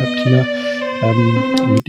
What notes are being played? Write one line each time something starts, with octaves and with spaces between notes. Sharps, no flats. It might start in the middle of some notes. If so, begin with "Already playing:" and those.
Already playing: B3 D#5
D5
C5
C4
C4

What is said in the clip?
habe, Tina, ähm, mit